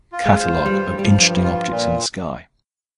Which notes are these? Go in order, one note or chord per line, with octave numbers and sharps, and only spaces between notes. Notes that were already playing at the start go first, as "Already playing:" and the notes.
F4
G#3
C5
G2 G3
G2
G3
F3
G2
F4
A#2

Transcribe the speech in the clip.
catalogue of interesting objects in the sky.